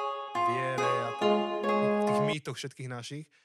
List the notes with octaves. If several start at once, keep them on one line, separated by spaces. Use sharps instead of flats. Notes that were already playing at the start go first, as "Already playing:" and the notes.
Already playing: G#4 C#5
F4
G#4 C#5
G#3 F4
G#3 C#5
G#4
F4